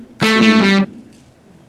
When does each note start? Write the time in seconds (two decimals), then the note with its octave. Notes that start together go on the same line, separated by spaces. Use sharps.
0.23 A3
0.42 A3
0.60 G3